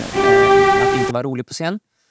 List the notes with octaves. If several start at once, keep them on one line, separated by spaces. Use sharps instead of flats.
G4